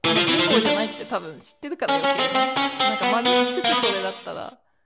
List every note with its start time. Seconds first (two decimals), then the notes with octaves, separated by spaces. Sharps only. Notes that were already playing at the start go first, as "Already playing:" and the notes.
0.05 E3
0.17 F3
0.28 E3
0.40 F3
0.51 A3
0.66 D4
1.89 C#4
2.04 C#4
2.19 C4
2.35 C4
2.57 C#4
2.80 C4
3.03 B3
3.26 B3
3.64 A#3
3.72 B3
3.83 A#3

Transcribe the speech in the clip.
あの、貧乏じゃないって多分知ってるから余計ね。なんか貧しくてそれだったら、